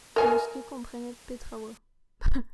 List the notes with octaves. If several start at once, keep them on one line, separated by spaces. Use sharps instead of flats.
A#4 G#5